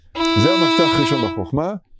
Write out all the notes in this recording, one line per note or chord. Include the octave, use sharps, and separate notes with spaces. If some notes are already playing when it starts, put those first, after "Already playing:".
E4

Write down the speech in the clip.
זה המפתח הראשון בחוכמה,